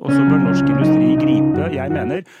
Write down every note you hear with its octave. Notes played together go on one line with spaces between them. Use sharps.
C#3 C#4
F#3
C#2 C#4
C#3
C#4
F#3 D#4
C#2
C#3 D#4
C#2
F#2 F#4
F#2
F#2 F#4